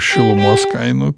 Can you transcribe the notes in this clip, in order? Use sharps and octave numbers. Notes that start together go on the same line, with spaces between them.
G4
G4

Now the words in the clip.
šilumos kainų